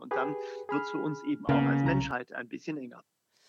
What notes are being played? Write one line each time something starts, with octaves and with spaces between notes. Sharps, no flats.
G4 G#4 B4
G#4 B5 F6
C#3 A#3 B3 F5
C2 A#5